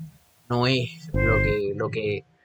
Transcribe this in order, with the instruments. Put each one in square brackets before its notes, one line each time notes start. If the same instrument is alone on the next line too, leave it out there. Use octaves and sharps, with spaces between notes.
[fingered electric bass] G1 [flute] C5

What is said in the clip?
no es lo que, lo que